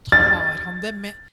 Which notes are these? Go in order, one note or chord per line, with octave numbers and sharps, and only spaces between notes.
A6